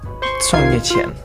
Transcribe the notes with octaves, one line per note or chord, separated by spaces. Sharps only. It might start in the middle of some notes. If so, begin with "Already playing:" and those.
C5 C6 C#6
C2 D#3 F4 G#6 C7
F4 C5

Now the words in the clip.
创业前。